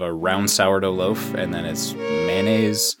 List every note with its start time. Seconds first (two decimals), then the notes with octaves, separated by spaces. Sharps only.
0.22 G#3
0.87 A2 C#3 G3
1.97 A#4 C#5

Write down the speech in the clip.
a round sourdough loaf, and then it's mayonnaise,